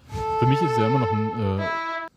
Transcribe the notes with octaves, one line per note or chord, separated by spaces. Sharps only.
A4
E4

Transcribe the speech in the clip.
Für mich ist es ja immer noch ein äh,